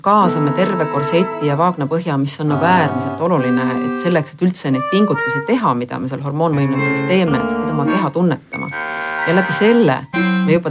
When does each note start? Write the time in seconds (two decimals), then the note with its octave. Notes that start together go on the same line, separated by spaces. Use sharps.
0.21 D#3 B3 E4 A4 A#5
2.48 G#2 C3 B3 C#4
3.38 B3 G4 C5
4.73 D5
5.13 A#4
6.53 C#3
6.76 A2 C5
7.28 D2 A#3
7.84 F3 G3 D#4 C#5
8.53 C#7
8.72 D#2
9.19 A#5 B6
10.14 F#3 C4 E4 C7